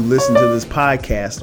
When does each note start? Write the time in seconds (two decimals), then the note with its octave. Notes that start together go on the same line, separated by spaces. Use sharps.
0.18 C#5
0.35 D5